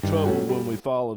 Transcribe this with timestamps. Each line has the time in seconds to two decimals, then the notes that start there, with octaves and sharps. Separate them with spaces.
0.03 G2 D#3
0.25 F#3 A3 C#4 F#4
0.49 G3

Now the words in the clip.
trouble when we follow